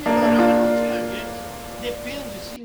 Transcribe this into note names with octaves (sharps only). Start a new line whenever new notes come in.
A#3 D4
A#3 D4
D4 F4